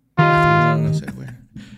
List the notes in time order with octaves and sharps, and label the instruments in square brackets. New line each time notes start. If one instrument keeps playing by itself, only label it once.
[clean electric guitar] D#3 G4 D#5 [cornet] F4